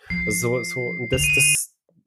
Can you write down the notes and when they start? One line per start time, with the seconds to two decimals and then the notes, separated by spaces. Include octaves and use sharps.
0.10 F3 C7
1.13 D3 F7
1.24 D#7
1.30 F7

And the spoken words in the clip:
Also so, so, und das, das,